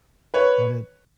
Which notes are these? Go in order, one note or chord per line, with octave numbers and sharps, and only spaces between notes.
B4 C#5